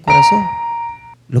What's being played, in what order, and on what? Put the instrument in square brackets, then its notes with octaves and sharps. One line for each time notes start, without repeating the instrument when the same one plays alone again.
[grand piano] A#5 D7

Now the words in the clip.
corazón? Lo